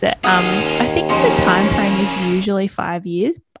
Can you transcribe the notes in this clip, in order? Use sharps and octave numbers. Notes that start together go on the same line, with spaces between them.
D#2 C#4 F4 F#5 D#6
C#3 F3 A#3 C#4 D#5 C6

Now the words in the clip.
that um, I think the time frame is usually five years.